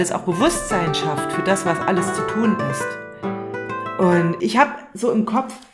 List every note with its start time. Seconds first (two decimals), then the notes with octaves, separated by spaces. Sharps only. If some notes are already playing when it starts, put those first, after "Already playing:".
Already playing: C3 F#3 A3
0.32 C5
0.40 D5
0.55 D5
0.70 D3 F#3 B3 A4
0.87 G4
1.02 G4
1.18 E4
1.33 F#4
1.50 E4
1.66 F#4
1.81 E4
1.97 A2 E3 G3 F#4
2.07 F#4
2.18 A4
2.28 B4
2.44 C5
2.59 D5
2.70 C5
2.80 B4
3.23 A2 G3 B3 E4
3.54 B4
3.69 C5
3.86 E5
4.02 D5
4.12 B4
4.18 C5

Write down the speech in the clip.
es auch Bewusstsein schafft für das, was alles zu tun ist. Und ich habe so im Kopf,